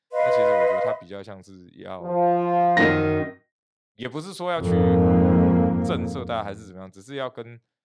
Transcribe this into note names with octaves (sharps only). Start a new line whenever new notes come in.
B4 D#5 F5 C6
F3
F#2 D#3 C#4 A#6
F2 G#2 A#3